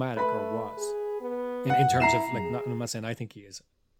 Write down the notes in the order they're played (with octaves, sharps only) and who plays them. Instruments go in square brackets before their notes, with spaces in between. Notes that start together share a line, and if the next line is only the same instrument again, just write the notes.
[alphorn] A3 [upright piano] B4 B5
[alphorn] G#4
B3
[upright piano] F#5
[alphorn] E4 [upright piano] A#5 C7 E7
[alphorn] G#4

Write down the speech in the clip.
charismatic, or was, in in terms of like. Mm-hmm. Not, I'm not saying I think he is.